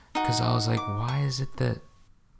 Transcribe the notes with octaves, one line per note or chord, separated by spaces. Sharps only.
D#4 F#4
D6
C#6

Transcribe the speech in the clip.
because I was like, why is it that